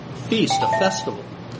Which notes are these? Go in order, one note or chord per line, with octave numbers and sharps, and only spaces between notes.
G5
A5
E5